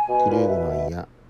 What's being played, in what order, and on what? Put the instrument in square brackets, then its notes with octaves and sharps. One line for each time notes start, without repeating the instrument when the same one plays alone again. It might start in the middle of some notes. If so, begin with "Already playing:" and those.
Already playing: [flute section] G#5
[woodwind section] B2
[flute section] B4
[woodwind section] A#2
[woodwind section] B2 [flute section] E5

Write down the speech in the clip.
クルーグマンや